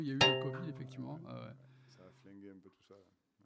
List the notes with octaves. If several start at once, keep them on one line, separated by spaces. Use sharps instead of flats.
C3 G#5 A#5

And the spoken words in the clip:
Il y a eu le Covid effectivement. Ah ouais. ça a flingué un peu tout ça.